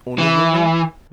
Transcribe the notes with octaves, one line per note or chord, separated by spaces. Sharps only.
E3